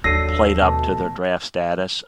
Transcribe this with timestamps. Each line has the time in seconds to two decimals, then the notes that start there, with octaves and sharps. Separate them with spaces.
0.04 D#2 F#3 D4 A4 E6 A#6 C7 D#7
0.61 B2 A3 A5